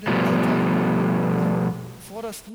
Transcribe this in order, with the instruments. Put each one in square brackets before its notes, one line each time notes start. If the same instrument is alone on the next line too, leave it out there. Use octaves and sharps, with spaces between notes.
[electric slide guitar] B2 F3 G3 A3